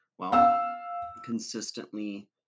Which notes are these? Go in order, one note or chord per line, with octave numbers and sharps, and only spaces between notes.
F5 E6